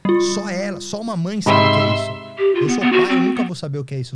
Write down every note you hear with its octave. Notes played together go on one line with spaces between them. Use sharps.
G3 F4
G#2 C3 E5 B5 C6 E6
G4
F4
B3
B3
F#4
C4
B3